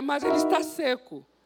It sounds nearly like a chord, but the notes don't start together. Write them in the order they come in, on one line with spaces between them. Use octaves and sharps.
F#4 A#4 E4 E5 D#4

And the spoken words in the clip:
mas ele está seco.